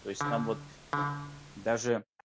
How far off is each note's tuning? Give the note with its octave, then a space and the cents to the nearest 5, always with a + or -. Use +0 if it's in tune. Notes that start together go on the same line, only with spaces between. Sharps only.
D3 -35
D3 -40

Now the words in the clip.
То есть там вот даже